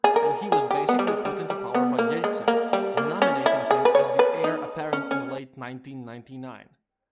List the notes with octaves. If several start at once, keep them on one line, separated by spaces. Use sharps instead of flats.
G#4
A#4
G#4
G4
B3
G3
G#3
G3
G3
B3
A#3
G#3
A#3
G3
A#3
C#4
E4
G#4
B4
C#5
B4
D#4
C#4
C#4